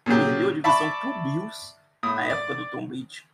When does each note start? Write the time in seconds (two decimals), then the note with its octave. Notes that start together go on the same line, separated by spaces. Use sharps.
0.06 A#2 C#3 F#3 G4
0.64 D5 E5 A5 B5 C#6
2.03 A2 D#6
2.30 D5